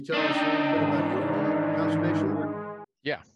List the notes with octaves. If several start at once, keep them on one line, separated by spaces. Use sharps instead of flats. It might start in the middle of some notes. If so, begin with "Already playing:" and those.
D4 D#4 D#5 G5 E6
G#2 D#3 E3
G#3